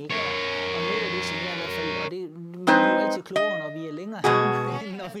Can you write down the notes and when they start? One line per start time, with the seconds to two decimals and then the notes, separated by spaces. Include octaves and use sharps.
0.10 A#4 C#5
2.67 G#3 C4 D#4 B4 C5
3.36 D#5
4.24 B2 G#3 F#4 G#4